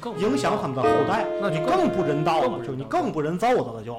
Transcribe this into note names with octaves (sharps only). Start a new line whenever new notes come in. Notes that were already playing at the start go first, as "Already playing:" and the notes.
G#4
F#2 A#2 D#4 A4 F5 A#5
F4 D#5